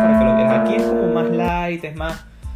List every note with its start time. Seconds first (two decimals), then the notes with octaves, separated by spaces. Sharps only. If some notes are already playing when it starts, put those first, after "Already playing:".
Already playing: A2
0.50 A#2